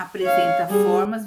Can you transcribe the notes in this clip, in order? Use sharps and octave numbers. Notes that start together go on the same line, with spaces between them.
C#5 F5
G3 G#4